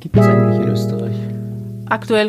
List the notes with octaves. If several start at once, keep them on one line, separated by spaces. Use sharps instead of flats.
A#2 G3 G#4 E5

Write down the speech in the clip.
gibt es eigentlich in Österreich? Aktuell